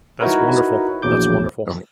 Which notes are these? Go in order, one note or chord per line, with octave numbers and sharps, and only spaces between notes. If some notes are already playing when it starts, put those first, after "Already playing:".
D#4 E4 F#4 A#4 B4 C#5
A#1 E2 F#3 D6 G6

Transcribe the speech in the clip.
That's wonderful. That's wonderful.